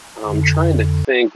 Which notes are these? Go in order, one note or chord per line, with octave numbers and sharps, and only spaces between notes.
F2 D3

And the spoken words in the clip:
I'm trying to think.